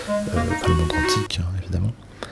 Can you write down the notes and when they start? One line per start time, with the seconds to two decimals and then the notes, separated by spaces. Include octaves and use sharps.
0.08 G#3
0.36 A#3
0.50 D#4
0.64 F#4
0.92 D#4
1.04 F#4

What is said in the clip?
euh, enfin le monde antique hein, évidemment,